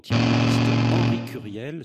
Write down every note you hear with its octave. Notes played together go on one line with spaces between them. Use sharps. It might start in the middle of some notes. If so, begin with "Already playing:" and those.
A#2 C#4